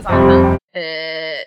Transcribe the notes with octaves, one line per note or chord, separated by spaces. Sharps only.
F2 C3 G3 C4
G4